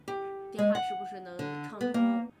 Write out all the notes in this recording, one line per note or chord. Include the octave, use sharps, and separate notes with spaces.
G4
G#3
F#5
D3
B3
A#3